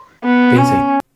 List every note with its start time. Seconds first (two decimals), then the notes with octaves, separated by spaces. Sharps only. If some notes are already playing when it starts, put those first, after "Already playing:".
0.24 B3
0.57 C#4